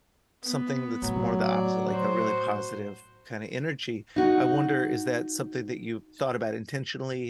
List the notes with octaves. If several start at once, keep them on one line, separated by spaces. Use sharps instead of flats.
B3
A2 F#3
D5
F#4 C5
D#4 F#4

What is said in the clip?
something that's more the opposite, like a really positive kind of energy. I wonder, is that something that you thought about intentionally?